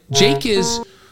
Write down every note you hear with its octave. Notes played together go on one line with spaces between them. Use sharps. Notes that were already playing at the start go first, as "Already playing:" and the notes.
C#3
A#3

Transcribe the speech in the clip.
Jake is